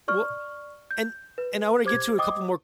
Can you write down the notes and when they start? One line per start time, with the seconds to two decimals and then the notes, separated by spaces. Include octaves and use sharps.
0.08 D5 C#6 F6
0.91 G6
1.38 B4
1.85 G4 C5 D6 G#6
2.18 D#5 G5 D6 D#6